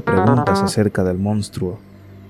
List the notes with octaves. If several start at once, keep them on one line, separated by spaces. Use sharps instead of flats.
A#3
F#3
C#3
D3
G3